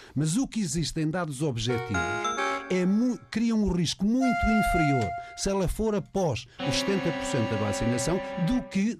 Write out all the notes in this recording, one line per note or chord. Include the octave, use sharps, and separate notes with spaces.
F#4 A#4
G#3 F4 F6
A#3 E6
C#4 G4
F5
F#3 G3 C4 C#4 C#5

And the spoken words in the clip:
Mas o que existe em dados objetivos é cria um risco muito inferior se ela for após os 70% da vacinação do que